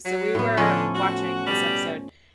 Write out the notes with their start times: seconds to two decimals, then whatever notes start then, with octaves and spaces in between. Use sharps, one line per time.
0.05 F#3
0.35 A2 B3
0.57 D3 F3 C#4 A4
0.95 F#4
1.47 B2 G3